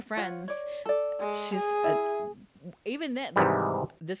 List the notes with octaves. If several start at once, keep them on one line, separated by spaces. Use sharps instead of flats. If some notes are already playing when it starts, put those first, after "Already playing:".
F4 C#5 F#5
C#5 D5
A4 D5
G#3
G#4
E4 E5
G#2 C3 D#3 E3 G3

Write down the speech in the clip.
friends she's a, even that like this